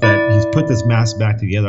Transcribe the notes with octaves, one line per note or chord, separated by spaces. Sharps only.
E4 D5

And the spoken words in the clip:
that he's put this mask back together.